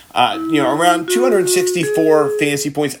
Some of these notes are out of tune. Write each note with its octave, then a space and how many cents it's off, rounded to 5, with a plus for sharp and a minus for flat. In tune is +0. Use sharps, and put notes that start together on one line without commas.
E4 -30
F#4 -35
G#4 +25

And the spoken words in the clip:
Uh, you know, around 264 fantasy points.